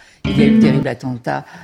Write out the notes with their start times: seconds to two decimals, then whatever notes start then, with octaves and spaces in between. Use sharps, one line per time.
0.24 C#2 G3
0.38 A3 B3
0.62 D3